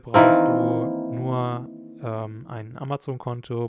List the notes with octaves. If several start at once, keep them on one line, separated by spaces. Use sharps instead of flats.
D#3 E3 A#3 C4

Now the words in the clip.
brauchst du nur ähm, ein Amazon-Konto